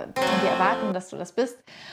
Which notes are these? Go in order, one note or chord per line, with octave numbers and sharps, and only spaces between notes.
C4
F#3
A3
F3